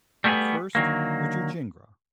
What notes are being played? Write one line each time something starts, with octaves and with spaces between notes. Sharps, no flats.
G3 A3 B3 E4 G#4
D3 D#3 F#3 A#3